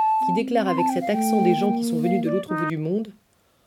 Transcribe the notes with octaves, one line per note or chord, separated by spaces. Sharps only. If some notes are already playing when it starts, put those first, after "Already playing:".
Already playing: A5
C4
C6
A5
G5
F5
A3 G5
A#3
F5
D5
D#4